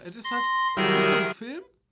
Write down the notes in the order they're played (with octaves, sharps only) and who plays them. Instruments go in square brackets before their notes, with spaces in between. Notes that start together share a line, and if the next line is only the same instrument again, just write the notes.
[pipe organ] C6 A#6
[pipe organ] D#3 G#4 A#4 [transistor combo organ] F#3 G3 E4